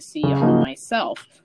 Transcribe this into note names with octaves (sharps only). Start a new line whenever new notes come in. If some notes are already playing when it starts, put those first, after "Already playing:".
C#3
F3 A#3 D#4 F#4